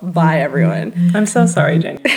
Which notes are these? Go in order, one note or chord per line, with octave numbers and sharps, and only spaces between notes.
E3
E3
F3
F3
D3
E3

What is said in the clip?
Bye, everyone. I'm so sorry, Jenny.